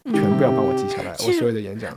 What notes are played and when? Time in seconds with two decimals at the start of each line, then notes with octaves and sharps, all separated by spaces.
0.14 D#3 G4
0.31 C3
0.48 C3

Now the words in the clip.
全部要帮我记下来，我所有的演讲。